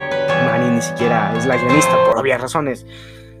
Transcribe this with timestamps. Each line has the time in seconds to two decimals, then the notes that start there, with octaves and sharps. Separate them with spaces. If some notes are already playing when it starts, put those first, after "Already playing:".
Already playing: D3 F#3 B3 G4 C#5
0.11 B4
0.28 E3 G3 B3 C#5
0.99 E3 G3 B3
1.35 C#5
1.52 C5
1.69 C3 F3 A3 C4 C5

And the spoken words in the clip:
Mari ni siquiera es la guionista, por obvias razones.